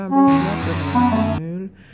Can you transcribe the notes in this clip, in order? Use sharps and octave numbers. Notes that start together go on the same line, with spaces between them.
C#4
E2
F#2
B3
A3